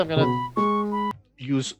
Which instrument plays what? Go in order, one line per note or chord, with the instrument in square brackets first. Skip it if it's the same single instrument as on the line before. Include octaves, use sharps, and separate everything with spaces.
[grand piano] C#3
[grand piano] B2 [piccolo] B5
[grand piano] G#3 [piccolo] C#6
[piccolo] B5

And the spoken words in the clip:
I'm gonna use